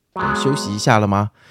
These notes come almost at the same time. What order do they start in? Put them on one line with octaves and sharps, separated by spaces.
F#3 G#3 B3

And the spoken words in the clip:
呃休息一下了吗？